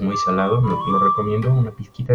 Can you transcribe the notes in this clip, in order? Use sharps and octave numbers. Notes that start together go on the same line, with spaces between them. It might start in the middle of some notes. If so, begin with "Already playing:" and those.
D6
C#6
B5
C#6
D6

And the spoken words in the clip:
muy salado, no te lo recomiendo, una pizquita